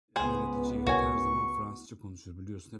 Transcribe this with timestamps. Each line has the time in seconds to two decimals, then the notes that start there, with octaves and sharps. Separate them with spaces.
0.16 C#2 B3 G#4 C5
0.87 C2 F#4 A#4 C#5 G#5 C#6